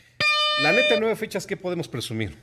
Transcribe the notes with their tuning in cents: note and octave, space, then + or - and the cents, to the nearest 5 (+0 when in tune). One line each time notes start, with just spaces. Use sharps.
D5 +45